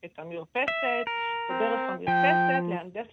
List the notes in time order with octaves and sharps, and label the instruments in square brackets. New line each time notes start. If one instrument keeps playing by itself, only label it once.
[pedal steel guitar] E5
A#4
[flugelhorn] C4
[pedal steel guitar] F3 [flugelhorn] G5